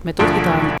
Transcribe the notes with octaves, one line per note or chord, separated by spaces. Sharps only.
E1 D2 D3 F3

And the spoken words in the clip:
me tutkitaan